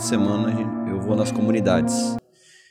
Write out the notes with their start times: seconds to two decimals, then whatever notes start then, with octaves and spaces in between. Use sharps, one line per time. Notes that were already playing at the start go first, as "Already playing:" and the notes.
Already playing: A#2 E4
0.17 D4
1.10 A#2 C4
1.73 A#3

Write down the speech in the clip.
de semana eu vou nas comunidades.